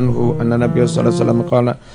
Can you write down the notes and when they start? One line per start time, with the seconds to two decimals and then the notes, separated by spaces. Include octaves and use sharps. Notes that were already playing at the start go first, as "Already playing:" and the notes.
Already playing: E2 B2
0.12 D#3
0.53 D#2 C#3 E3
0.95 F3